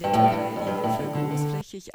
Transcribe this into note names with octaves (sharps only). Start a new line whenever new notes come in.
G2
A2
G2
F2
G2
A2
D3
D3
D3